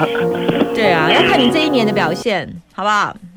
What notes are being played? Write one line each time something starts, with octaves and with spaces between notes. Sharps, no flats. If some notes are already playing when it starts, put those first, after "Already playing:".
Already playing: A#3 C#4 A#4
F3
A#3 C#4
C#3 G#4
F4
G#4
G#3 B3 F#4
G#4
C#3 F#4
G#3 B3